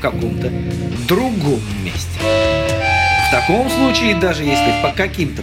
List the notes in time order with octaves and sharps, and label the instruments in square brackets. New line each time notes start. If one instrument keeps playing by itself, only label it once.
[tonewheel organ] F2 A#2 C#3 F3
[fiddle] E4 C#5
G5 G#5
E4
D4 F5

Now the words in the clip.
каком-то другом месте. В таком случае, даже если по каким-то